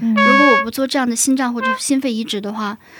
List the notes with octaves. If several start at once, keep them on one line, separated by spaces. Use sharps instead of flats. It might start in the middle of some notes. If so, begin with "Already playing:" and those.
C#5
C5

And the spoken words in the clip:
嗯，如果我不做这样的心脏或者心肺移植的话，